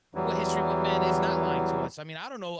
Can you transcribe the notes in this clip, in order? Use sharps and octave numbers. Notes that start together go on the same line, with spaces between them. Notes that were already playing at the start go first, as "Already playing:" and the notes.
E2 E3 F#3 G3